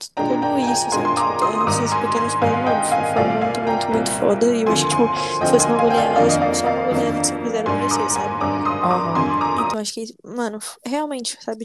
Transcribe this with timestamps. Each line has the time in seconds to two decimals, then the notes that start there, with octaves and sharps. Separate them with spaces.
0.17 A#2 G#3 D4 G5 A#5
0.42 G5 A#5
0.62 G#5
0.67 G5 A#5
0.92 A#2 G#3 D4 G#5 C6
1.05 C6
1.17 A#5 D6
1.42 C6 D#6
1.61 D#6
1.67 G#2 D#3 G3 A#5 D6
1.92 G#5 C6
2.17 G#5 C6
2.41 G#2 D#3 G3 F5 G#5
2.66 D#5 G5
2.92 F5 G#5
3.16 C2 A#2 G3 C4 D5 F5
3.41 F5 G#5
3.67 G5 A#5
3.91 C2 A#2 G3 C4
4.66 D#2 D3 F3 C4 G#5 C6
4.92 G#5 C6
5.16 G#5 C6
5.41 D#2 D3 F3 C4 D#5 G5
5.60 G#5 C6
5.79 F5 G#5
5.90 G5
5.97 D5 F5
6.16 F2 D#3 A#3 D4 D5 F5
6.29 D#5
6.41 D5 F5
6.66 D5 F5
6.91 F2 D#3 A#3 D4
7.66 G#2 G3 D4 G#5 C6
7.91 A#5 D6
8.16 G#5 C6
8.40 G#2 G3 D4 A#5 D6
8.65 C6 D#6
8.91 A#5 D6
9.15 F2 C3 G3 D4 G#5 C6
9.41 A#5 D6
9.58 D#6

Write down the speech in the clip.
tudo isso, sabe? Tipo, essas pequenas coisas, mano, fo- foi muito, muito, muito foda. E eu acho que, tipo, se fosse uma goleada, só uma goleada de 5 a 0 não ia ser, sabe? Aham. Então acho que, mano, realmente, sabe?